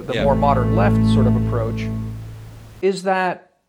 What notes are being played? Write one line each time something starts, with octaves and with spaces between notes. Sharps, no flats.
A1 A3